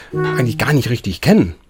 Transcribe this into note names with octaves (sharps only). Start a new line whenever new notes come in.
D#3 F#4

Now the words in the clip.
eigentlich gar nicht richtig kennen.